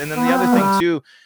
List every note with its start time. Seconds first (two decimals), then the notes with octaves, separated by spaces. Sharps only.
0.16 B3
0.27 C4
0.38 B3
0.54 G3